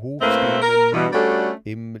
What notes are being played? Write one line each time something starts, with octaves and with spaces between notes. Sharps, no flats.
A2 A3 A#3 C4 B4 E5
A#4
G2 B2 E3
G3 A3 C#4 D4 F#4 A4